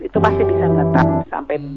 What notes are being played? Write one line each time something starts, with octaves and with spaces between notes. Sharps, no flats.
F#2 G4
G4
E3
E4
F#2 D4
E4
D4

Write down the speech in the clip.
Itu masih bisa menetap sampai hmm.